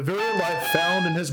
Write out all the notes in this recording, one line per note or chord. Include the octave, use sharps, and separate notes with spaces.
A5
G#5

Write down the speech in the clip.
very life found in his